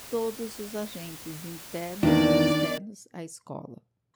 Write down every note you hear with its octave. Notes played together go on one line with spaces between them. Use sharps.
E2 D#3 A#3 D4 D5 D6